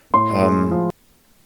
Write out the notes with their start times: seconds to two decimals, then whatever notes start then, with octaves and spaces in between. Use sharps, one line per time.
0.14 A2 C6
0.42 G#3
0.71 F3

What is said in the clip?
Ähm,